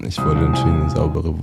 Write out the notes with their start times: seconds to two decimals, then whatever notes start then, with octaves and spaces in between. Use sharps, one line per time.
0.18 C2 D#6
0.36 C2
0.53 C2 G#5
0.71 C2
0.89 C2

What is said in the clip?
Ich wollte natürlich eine saubere